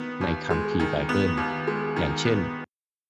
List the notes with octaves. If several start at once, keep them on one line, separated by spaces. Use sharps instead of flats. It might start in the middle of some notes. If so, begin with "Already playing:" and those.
Already playing: D#3 B3
D#2
G#3
D#3
B3
D#2
G#3
D#3
B3